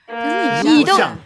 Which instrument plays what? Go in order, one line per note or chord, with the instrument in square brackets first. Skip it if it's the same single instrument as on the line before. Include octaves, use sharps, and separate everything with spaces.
[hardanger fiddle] A#3